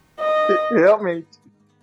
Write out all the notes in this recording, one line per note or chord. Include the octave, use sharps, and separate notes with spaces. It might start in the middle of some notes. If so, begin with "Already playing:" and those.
D#5